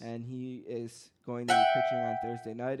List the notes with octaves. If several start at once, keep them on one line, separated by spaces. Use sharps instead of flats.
E5 F#5 G5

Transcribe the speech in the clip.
and he is going to be pitching on Thursday night